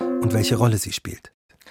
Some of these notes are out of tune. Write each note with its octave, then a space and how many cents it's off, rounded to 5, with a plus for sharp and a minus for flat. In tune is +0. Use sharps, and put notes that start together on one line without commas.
C4 -25 F4 +0 C#5 -10